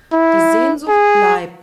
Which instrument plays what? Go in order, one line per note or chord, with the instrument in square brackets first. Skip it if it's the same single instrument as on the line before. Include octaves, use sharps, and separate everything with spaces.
[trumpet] E4
G#4